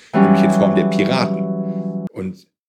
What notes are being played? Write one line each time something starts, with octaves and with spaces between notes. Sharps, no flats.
E3 F#3 G3 C#4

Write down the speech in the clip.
nämlich in Form der Piraten. Und